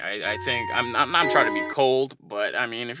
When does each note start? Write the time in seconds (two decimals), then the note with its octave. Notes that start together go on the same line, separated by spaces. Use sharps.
0.25 F#2 A#5 G6 A#6
1.21 D#4 F#4 G#4 G#5 B5 B6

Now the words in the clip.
I, I think I'm not, I'm not trying to be cold, but I mean, if